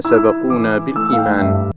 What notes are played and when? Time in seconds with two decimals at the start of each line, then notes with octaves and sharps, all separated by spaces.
0.05 E4 E6
0.50 E3 D6
0.96 A3 E6
1.13 F5
1.18 G5
1.41 G2 E5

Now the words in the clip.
سبقونا بالإيمان.